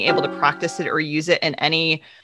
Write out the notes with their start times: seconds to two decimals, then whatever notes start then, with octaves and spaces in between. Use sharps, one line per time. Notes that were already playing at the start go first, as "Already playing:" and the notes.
0.07 F#3 C#4 E4 G4 G5 F6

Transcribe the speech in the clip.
able to practice it or use it in any